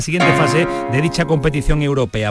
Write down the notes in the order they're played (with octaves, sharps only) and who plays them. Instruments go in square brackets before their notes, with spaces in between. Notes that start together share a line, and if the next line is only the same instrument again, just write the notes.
[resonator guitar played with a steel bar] C#3 G#3 C4 F4 C#5 F5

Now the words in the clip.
siguiente fase de dicha competición europea.